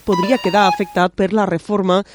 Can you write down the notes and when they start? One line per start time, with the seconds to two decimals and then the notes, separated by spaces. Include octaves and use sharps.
0.13 B5
0.24 D5
0.34 A#5
0.45 A#5
0.55 G#5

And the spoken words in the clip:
podria quedar afectat per la reforma